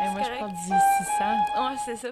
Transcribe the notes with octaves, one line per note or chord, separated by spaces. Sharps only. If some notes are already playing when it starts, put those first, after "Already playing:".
Already playing: G#5
G5
G#5